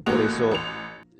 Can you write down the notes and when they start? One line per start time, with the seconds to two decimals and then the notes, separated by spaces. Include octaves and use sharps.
0.06 A1 A2 A#3 F#4 F7
0.51 A1 F7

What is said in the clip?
Por eso,